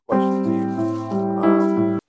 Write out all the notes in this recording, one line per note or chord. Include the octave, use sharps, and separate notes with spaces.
G3 C4
A2
A2
G3
G3 E4
A2